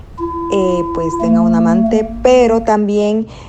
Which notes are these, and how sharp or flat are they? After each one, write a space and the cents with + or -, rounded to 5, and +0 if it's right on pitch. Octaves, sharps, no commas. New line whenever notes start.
E4 +35
A3 +30
A#3 -10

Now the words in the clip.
eh, pues tenga un amante, pero también